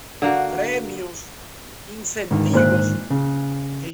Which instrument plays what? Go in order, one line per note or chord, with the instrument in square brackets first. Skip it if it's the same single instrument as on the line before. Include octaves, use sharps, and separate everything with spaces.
[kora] D3 A#3 F#4
[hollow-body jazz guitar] G#2 D3 D#3
[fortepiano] A#2 C5 F#6
[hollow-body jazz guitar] C#3